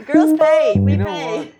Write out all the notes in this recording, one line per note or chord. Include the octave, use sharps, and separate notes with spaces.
D#4
D#5
G2